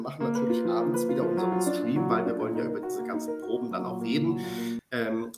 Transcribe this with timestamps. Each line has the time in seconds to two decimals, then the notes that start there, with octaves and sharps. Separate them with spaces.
0.20 A#3
0.35 B4
0.50 F4
0.65 F3
0.80 A#3
0.94 B4
1.09 F4
1.22 F3
1.37 F#3
1.52 F4
1.66 D4
1.82 A#2
1.96 F#3
2.10 F4
2.26 D4
2.40 A#2
2.55 D#4
2.69 A#4
2.83 F#4
2.98 A#3
3.13 D#4
3.28 A#4
3.42 F#4
3.56 A#3
3.71 F#3
3.86 A#2
4.01 A#3
4.14 A#2
4.29 F#3
4.44 A#2
4.58 A#3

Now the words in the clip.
machen natürlich abends wieder unseren Stream, weil wir wollen ja über diese ganzen Proben dann auch reden. Ähm,